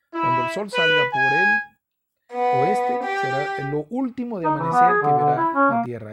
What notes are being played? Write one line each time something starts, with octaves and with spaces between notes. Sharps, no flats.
E4
B4
G#5
B3
G4
D#4
E3
B3
G#4
D3
D3
E4
C#4
A#3